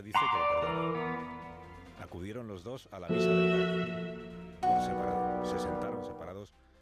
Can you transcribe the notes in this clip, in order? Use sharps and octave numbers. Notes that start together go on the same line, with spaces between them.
F#5 A#5 C6 D6
D5
E3 A#4
B3
F3 A#3 F#4 A4 E5
B1 A#2 G3 B3 F#4